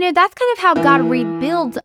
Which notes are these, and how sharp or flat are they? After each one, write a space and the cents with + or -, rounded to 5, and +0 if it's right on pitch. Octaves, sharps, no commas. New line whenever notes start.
E3 +10 E4 +35 A#4 +45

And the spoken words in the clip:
know, that's kind of how God rebuilds